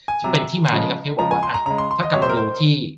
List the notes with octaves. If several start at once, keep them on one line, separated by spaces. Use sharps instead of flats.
G#5
C3 F#3 A#5
C#3 F3 G#3
C#3 F3 G#3 A#5
G#5
C6
A#5
C#3 G#3 A#5
C6
C6
D#5
C3 F#3 C#5
C5
A#4
C5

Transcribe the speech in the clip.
จะเป็นที่มานี่ครับที่บอกว่าอะถ้ากลับมาดูที่